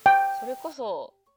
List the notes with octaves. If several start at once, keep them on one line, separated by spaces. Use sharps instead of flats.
G5